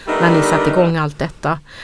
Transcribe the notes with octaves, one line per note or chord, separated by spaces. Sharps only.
D#3 G3 A3 B3 D4 D#4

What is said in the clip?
när ni satte igång allt detta.